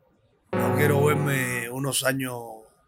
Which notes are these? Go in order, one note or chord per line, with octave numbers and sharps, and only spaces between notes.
G#2 B2 F#3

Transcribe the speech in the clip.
no quiero verme unos años,